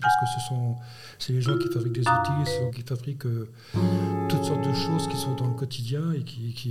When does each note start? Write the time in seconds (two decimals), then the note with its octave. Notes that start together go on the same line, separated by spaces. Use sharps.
0.02 F#5 G#5 F6 G6
1.46 E4 F4
2.06 F#2 D4 F5 A#5 D#6 F#6
2.46 B4
3.74 G#2 F3 F#3 C#4 G#4 A4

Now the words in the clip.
parce que ce sont c'est les gens qui fabriquent des outils, ce sont qui fabriquent euh, toutes sortes de choses qui sont dans le quotidien et qui,